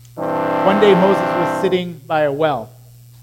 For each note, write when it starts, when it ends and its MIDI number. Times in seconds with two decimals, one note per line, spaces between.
0.18 1.75 43
0.18 1.75 52
0.18 1.75 60
0.18 1.75 62